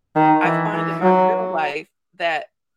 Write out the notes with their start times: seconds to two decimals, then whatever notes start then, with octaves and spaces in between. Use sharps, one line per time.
0.16 D#3
0.45 E3
0.73 E3
1.02 F#3